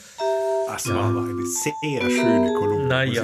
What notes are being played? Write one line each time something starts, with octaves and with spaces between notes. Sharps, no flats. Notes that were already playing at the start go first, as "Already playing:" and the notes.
G4 E5 A#5
C4 F4 D6
A5
B3 F#4 B4
B3 G4 A#4 E5 A#5 B5
G#4 A5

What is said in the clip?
Das ja. war aber eine sehr schöne Kolumne, naja.